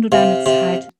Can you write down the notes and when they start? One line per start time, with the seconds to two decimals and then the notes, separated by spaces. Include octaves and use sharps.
0.12 C3 F5
0.46 C3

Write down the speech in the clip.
du deine Zeit